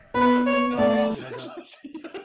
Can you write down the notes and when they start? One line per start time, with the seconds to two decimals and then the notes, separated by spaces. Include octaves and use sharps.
0.14 B3 B4
0.46 C#5
0.78 A3 D5